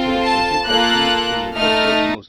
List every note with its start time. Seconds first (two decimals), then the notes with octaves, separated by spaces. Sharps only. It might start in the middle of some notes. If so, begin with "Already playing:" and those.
Already playing: C4 F4 A4
0.23 A5
0.66 A#3 F4 A4 F#6
1.56 A3 D#4 A4 F6